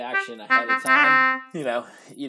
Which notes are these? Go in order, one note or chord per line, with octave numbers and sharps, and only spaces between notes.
G4
C4
C4
C4
D4
C4